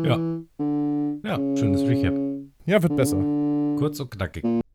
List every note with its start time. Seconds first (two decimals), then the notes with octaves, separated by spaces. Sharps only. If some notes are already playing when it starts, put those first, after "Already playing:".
Already playing: E3
0.59 D3
1.36 C#3
2.89 D3
2.97 C#3
3.06 D3
4.44 A#2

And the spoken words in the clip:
Ja. Ja, schönes Recap. Ja, wird besser. Kurz und knackig.